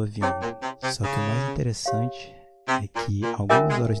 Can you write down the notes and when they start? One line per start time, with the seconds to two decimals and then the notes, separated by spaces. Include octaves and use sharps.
0.21 C3 E4 G#4 C#5 G5
0.42 A#2
0.63 C3
0.83 C3
1.04 C#3
1.86 G4 C#5 F5
2.68 C3
2.95 A#2
3.22 A#2
3.49 G3 C#4 F4 A#4 E5 G#5
3.70 G#3